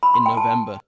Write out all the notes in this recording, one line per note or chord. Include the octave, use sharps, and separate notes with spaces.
B5
C6
G5
A5